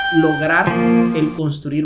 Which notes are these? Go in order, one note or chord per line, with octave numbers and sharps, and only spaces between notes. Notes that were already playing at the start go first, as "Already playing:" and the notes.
Already playing: G5
F3 A#3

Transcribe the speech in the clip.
lograr el construir